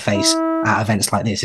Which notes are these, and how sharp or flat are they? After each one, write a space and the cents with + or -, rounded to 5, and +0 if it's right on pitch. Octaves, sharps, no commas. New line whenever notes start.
E4 -25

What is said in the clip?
face at events like this?